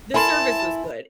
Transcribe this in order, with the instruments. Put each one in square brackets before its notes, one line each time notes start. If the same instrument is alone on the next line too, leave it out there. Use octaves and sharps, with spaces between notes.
[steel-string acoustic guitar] E4 [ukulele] A4 A#4 B5 [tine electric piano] G#5 C6 [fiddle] A5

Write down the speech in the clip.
The service was good.